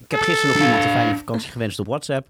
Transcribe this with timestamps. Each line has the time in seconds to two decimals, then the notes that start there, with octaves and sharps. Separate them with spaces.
0.14 A4
0.56 D4 F5